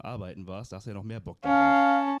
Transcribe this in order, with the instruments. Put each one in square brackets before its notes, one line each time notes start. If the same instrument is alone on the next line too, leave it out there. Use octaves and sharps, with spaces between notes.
[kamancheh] C#4 A5 [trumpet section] F5